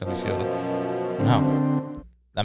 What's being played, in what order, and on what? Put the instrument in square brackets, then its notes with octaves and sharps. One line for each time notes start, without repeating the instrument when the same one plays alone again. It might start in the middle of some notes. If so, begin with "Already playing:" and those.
[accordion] F#2 B2 F3
[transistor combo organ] D3 C4